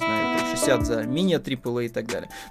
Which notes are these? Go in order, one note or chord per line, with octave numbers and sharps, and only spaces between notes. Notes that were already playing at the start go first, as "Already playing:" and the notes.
Already playing: E4
B3
D4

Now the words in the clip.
знаю, там, 60 за мини AAA и так далее.